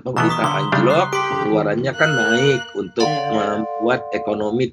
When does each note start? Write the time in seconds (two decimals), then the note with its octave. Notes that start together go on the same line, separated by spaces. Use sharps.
0.17 B2 E3 B3 A#5 C#6
0.29 C#6 D#6 B6
0.44 D3 C6 G7
0.72 C#3 G3 D4
0.90 F#6 C7
1.13 G4 C6 B6 D7
1.92 A#3 F#6
3.00 A4 D5 F5 F#5 C6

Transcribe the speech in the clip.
pemerintah anjlok, pengeluarannya kan naik untuk yeah. membuat ekonomi